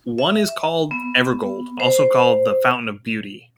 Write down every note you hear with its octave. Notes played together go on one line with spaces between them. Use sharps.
E5
B3
C5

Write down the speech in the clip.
One is called Evergold, also called the Fountain of Beauty.